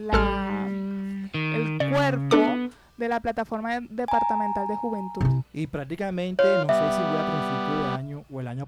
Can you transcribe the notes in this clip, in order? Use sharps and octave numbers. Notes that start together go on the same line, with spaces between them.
A1 G3 A4 F6
D#3
C#3 D5
B3 D4 A4 D6
G#5 A#5
C3 E4
F4 C#5 F5
G3 B3 E5